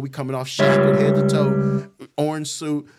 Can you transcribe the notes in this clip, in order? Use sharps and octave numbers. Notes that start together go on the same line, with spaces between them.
C#2 G3 C#5 E5